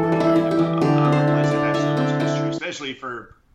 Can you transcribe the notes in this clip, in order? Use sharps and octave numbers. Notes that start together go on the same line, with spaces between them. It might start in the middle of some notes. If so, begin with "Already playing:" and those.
Already playing: E3 A4
G3
E4
E4
G4
E3
D3 G4
C4
C5
E4
D5
D3
D3 E5
C4 G5
E4 G5